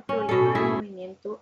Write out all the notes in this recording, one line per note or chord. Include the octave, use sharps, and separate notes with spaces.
C#4
B2 A4
E4 G#4 E5